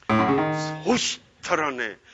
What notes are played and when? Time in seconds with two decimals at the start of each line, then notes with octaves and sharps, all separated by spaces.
0.10 A2
0.19 F#2
0.28 C#3
0.38 D#3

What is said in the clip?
そしたらね